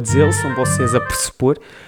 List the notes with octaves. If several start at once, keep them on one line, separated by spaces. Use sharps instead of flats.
G2 D3 F#3 A#4
A4
A#4
C5
G2 D3 F#3 D5
D#5
D5
C5